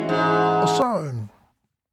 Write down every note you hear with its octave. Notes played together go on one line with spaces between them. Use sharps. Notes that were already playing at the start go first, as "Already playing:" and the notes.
Already playing: E3 G#3 C#4 F#4
G#2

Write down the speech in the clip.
Og så, øh,